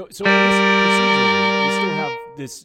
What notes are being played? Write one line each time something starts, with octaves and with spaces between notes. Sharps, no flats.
G3 A#4 D5